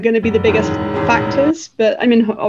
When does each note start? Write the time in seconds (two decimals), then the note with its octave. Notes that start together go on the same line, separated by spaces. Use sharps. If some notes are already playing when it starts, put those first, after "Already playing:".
0.23 E1 F#2
0.47 E2 D#3 G#3 C#4
0.70 E1 G#2
0.93 E2 G#2 D#3 G#3 C#4
1.17 E1 A2